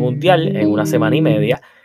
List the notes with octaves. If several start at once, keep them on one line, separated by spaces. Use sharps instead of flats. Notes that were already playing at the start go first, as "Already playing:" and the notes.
Already playing: D3
D3
D3
G3
D#4
D#3
D#3
D#3
D3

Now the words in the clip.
mundial en una semana y media.